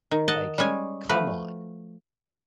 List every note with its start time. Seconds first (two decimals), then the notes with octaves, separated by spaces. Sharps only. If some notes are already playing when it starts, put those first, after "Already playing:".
0.11 D#3
0.28 D#5 F#5 A5
0.58 G3 G#3 C#4 G#5
1.09 F3 A3 F#4 B4